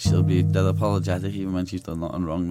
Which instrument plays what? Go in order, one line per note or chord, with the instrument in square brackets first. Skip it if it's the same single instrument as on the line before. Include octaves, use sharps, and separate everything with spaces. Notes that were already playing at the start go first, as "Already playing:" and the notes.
[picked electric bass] G2 D#3